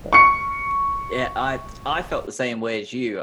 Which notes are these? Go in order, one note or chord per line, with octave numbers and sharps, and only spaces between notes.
C#6 C#7